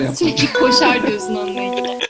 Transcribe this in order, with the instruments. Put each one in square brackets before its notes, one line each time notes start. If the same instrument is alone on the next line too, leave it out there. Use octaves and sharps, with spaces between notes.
[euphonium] A3
[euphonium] G#2 [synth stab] B4
[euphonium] F#4
B3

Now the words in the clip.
yapar. Sürekli koşar diyorsun onunla ilgili.